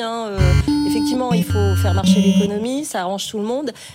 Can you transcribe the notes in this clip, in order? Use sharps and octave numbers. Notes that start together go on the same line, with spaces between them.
C2 F#2 C#3
D4
F3
F#2
F#3 G3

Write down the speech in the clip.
Hein. Euh, effectivement, il faut faire marcher l'économie, ça arrange tout le monde,